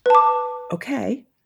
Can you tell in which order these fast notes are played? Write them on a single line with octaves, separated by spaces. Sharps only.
B4 A5 D6